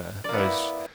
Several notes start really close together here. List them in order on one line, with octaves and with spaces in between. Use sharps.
D5 A#3 B3 E4